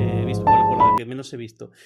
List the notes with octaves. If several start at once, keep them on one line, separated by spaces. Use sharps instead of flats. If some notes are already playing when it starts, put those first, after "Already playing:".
Already playing: A1 G#2 F3
A5
B5